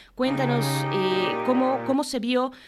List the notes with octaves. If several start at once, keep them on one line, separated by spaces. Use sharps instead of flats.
C#3 D#4 G4
A#2